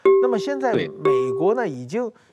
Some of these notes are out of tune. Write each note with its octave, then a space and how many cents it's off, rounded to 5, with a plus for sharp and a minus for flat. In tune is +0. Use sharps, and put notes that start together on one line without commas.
G4 -15
G4 -5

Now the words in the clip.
那么现在美国呢，已经